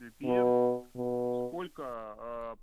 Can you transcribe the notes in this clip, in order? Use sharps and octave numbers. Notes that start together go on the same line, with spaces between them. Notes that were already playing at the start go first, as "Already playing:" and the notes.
B2
B2